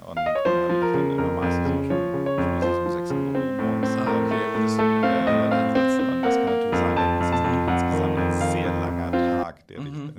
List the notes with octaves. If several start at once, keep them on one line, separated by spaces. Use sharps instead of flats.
F5
D#5
C#5
F3 C5
F3
A#4
C#3
F2 A#4
F2
C#3
F3 C#5
C#3
C#5
F2
F3 C5
F3
C#3
C4
A2
C4
A2 A#4
A3
A2
A3 A4
C4 F5
A2 D#5
C4 F5
C4
C4
A#3 F#5
A#3
F2
F2 A5
F2
A5
F2
F2 F#5
D#3
F2
D#3 F5
F2
F2
C4 F4